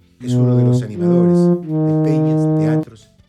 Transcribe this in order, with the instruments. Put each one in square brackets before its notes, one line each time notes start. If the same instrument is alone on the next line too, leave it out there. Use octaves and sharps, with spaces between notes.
[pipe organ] B2
F3
D#3